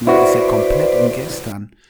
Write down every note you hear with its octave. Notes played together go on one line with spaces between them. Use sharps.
E4 F#4 B4 C5 D5